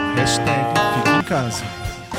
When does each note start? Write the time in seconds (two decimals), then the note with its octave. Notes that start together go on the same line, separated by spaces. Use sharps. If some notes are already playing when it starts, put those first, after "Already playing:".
Already playing: G#3 D4
0.17 A#2
0.47 A#2
0.75 G#3
1.05 D4